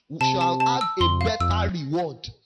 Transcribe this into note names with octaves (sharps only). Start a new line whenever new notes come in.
C3 A5
A5
A5
E6
F2 C6
F5
F2 E6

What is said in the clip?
shall have a better reward